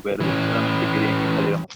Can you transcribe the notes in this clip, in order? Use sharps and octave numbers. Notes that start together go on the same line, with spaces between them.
E3 C#4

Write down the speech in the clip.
verde, solamente querían que saliéramos